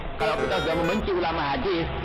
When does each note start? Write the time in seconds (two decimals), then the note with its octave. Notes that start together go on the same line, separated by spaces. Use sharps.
0.20 A3
0.38 C3
0.51 A#4
0.70 C4
0.84 B4